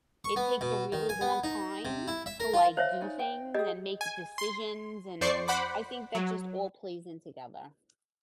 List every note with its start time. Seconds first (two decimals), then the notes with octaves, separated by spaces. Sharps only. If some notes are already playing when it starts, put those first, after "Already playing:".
0.24 C#6
0.36 B3
0.61 B2
0.92 D#3
1.09 G#5
1.21 B3
1.44 D#4
1.85 C3
2.08 E4
2.26 E5
2.40 A#4
2.54 F4
2.77 C5 C#5 E5 F5
3.01 D#4 D5 G#5
3.19 G5
3.54 G4 G#4 D#5
4.01 G#5
4.38 C6
5.21 F2 C5 D5 C#6 C7
5.48 C5 F#5 B5 D6
6.15 F#3